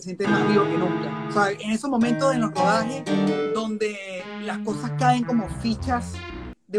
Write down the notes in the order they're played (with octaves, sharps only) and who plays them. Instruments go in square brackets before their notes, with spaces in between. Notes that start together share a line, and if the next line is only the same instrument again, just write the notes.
[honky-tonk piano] C#2 A2 D#3 G#4 G6
[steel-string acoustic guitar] D#3
F3 C4 E5 G#5
D#3
D#3 G3 D4 A4 F5 F#5
A4 B4
[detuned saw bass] G#3
D3
E3
C2
F2
F4
B1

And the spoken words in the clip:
sientes más vivo que nunca. O sea, en esos momentos en los rodajes donde las cosas caen como fichas de